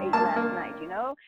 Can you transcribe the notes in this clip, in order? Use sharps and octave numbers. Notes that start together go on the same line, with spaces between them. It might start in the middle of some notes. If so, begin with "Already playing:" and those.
Already playing: G2
A#3 A5
A#3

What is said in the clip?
ate last night, you know.